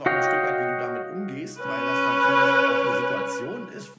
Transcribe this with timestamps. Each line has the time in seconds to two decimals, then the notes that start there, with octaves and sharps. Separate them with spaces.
0.06 F#4 C#5 D#5 F5 G5
1.61 C#4 B4